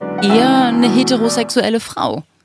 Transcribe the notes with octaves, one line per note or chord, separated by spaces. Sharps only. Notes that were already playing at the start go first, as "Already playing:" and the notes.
Already playing: F#2 D3 G#3 B3 D5
F#5
D2 C#3 E3 G#3 E5
E2 B2 A3
D5